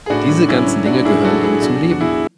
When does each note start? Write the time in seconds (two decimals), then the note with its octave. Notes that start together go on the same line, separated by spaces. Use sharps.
0.06 G#4
0.10 A2 D4 F#4
0.29 F#3
0.48 F#3 C#4 E4
0.67 F#3
0.86 A2 D4 F#4
1.05 A2 E4 G#4
1.24 F#3 F#4 A4
1.43 F#3 E4 G#4
1.62 B2 D4 F#4
1.82 E2
1.91 F#4
2.00 B2 E4 G#4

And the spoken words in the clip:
Diese ganzen Dinge gehören eben zum Leben.